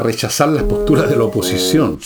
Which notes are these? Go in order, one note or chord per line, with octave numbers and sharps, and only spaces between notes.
G#3
F#2